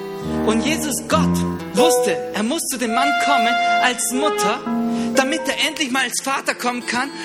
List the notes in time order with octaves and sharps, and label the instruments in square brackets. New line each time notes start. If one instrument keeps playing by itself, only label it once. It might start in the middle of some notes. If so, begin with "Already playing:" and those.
[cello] D#2
F2
[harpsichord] B4 F#5
[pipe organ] F5
G#4
[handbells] A#3
C5
A#5